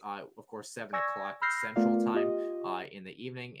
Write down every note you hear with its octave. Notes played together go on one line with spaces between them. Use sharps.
D5 G#5 C#6 E6 G#6 A#6
B5 E6 F6 G6 A#6 C7
A3 B3 F4 A#4 D5 F5
F4 G4 D#5